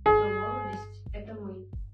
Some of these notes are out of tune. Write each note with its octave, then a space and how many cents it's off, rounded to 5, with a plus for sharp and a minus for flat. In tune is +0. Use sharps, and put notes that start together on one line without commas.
G#4 +30